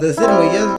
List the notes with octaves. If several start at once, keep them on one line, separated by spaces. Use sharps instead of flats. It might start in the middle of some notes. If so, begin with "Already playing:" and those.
E4
C4
G3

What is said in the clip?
this, didn't we? Yes,